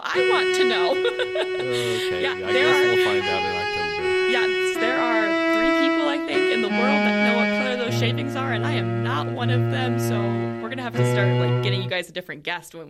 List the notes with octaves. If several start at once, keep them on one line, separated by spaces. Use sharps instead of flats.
F#4
F#4
F#4
G#4
F#4
E4
F#4
G#3
A#2
A#2
B2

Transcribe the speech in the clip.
I want to know. okay, Yeah, I guess are- we'll find out in October. yes, there are three people I think in the world that know what color those shavings are, and I am not one of them. So we're gonna have to start like getting you guys a different guest when we